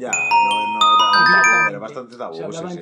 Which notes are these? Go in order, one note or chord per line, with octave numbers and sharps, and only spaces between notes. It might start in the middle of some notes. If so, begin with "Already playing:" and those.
D#7
A#5
G7
D#6
B5
G6
A6
D7